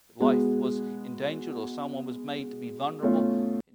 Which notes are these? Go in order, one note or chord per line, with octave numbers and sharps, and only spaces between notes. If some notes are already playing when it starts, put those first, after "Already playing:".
B2 G#3 B3 F#4
B2 A3 C#4 F4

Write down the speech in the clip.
life was endangered or someone was made to be vulnerable, it